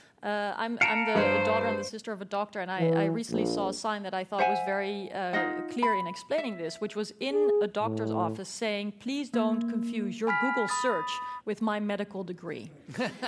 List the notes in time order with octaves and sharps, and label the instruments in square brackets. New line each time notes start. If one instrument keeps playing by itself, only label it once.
[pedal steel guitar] F5 A5 A#5 [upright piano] C#7 D7
[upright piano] G2 [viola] C5
[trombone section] E3
A#1
[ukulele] C5 E5 F#5 G#5
D#4 F4 D#5 F#5
B5
E5
[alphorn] G#4
A2
[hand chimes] A#3
G#5 B5 F6 B6
B5 D#6 A6